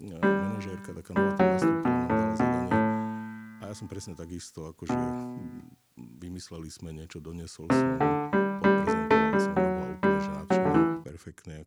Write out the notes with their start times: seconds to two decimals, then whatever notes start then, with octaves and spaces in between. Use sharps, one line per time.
0.23 G3
1.16 G3
1.39 F#3
1.62 E3
1.85 B2
2.10 A2
2.40 B2
2.71 A2
4.89 B2
7.70 C3
8.00 D3
8.33 G3
8.64 G3
8.87 A3
9.11 A3
9.33 G3
9.56 F#3
10.03 G3
10.50 F#3
10.65 D3
10.74 E3